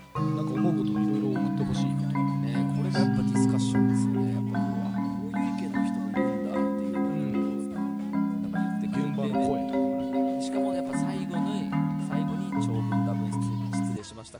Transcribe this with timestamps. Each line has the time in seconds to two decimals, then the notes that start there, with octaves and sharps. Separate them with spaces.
0.15 C3 D#3 G#3 D#4
0.55 C3 D#3 G#3 D#4
0.95 C3 D#3 G#3 D#4
1.35 C#3 G3 C#4
1.75 C#3 G3 C#4
2.15 C#3 G3 C#4
2.55 C#3 G3 C#4
2.94 A#2 G#3 C4 G4
3.35 A#2 G#3 C4 G4
3.75 A#2 G#3 C4 G4
4.14 A#2 G#3 C4 G4
4.55 G3 A#3 C#4
4.94 G3 A#3 C#4
5.34 G3 A#3 C#4
5.74 G3 A#3 C#4
6.14 G#3 C#4 F4 C5
6.54 G#3 C#4 F4 C5
6.94 G#3 C#4 F4 C5
7.34 G#3 C#4 F4 C5
7.74 F3 G#3 C#4
8.13 F3 G#3 C#4
8.54 F3 G#3 C#4
8.93 F3 G#3 C#4
9.33 C4 G4 C#5 F5
9.73 C4 G4 C#5 F5
10.13 C4 G4 C#5 F5
10.53 C4 G4 C#5 F5
10.93 D#3 G3 A#3 C#4
11.33 D#3 G3 A#3 C#4
11.73 D#3 G3 A#3 C#4
12.12 D#3 G3 A#3 C#4
12.52 A#2 G3 C#4
12.92 A#2 G3 C#4
13.32 A#2 G3 C#4
13.72 A#2 G3 C#4